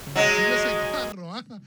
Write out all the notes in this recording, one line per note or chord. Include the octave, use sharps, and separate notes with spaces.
F#3 G#3